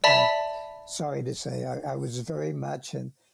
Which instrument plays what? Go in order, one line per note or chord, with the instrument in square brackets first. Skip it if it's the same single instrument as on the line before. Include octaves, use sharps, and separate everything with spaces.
[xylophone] D5 E5 A5 B5 B6 F7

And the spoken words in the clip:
I'm sorry to say, I, I was very much an,